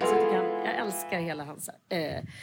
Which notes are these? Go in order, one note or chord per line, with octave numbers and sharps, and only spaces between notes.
E3 G#3 B3 F4 A4 F#5